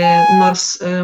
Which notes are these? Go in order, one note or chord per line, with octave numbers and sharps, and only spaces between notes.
G#5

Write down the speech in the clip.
nors